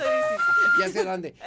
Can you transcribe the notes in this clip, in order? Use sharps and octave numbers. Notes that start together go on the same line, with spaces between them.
D#5
F6